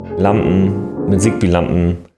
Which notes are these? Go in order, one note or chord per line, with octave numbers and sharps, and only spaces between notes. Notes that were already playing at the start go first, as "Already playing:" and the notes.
Already playing: F1
G#4
F2 D3 G#3 B3 F4
G#4
F1
F2 D3 G#3 B3
D4
F4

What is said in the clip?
Lampen mit Zigbee-Lampen